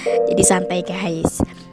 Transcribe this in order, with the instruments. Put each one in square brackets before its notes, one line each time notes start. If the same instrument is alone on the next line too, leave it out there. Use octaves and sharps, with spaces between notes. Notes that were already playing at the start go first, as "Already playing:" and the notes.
[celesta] A#4 B4 D5 F5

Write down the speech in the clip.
Jadi santai guys.